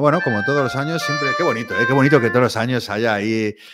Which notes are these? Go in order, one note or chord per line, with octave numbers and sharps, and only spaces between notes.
G5
A5
G5
F5
D5
D5
C5
G4
F4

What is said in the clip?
bueno, como todos los años, siempre, qué bonito, ¿eh? qué bonito que todos los años haya ahí